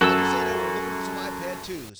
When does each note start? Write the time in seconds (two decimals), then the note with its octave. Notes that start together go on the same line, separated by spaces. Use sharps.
0.01 F#2 F#4 A4 E6